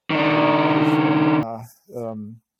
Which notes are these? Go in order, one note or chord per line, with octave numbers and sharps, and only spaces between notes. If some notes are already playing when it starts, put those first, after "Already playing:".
D#3 D4